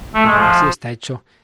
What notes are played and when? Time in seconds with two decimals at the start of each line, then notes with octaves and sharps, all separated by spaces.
0.15 A3
0.26 G#3
0.37 F3